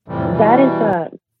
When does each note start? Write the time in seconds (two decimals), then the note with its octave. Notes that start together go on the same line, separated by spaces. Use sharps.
0.08 F2 A2 C3 E3 G3
0.32 B2 E3 G3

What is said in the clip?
that is a